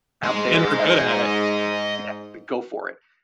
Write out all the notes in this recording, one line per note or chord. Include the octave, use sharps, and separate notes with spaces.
G#2 D#5 C6